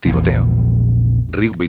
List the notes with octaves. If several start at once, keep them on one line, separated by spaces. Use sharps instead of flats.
A#1 E2 A#2 F3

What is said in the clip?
tiroteo. Rigby